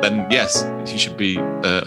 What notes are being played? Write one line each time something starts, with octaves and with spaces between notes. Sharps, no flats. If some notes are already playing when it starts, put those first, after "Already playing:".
Already playing: C#3 G#3 C#4 C#5
F#5
E5
D5
B2 A3 C#4 C#5
C#3 E3 G#3 C#4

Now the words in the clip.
then yes, he should be uh,